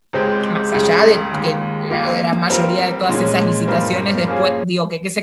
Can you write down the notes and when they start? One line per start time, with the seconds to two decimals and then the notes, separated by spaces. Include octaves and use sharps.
0.13 C#2 C#3 G#3 C4 G4
0.72 C#2 C#3 G3
1.31 D#2 D#3 G#3
1.90 G3 A#3 F4
2.50 G3 C4 F4 A#4
3.09 A#2 G#3 C#4
3.68 G2 G3 C4 F4 A#4
4.27 F3 A#3 C#4 F4 G#4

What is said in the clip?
más allá de que la gran mayoría de todas esas licitaciones después, digo, que, se